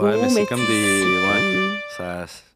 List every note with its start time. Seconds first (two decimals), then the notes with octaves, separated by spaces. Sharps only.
0.13 C5
0.57 D5
1.02 D5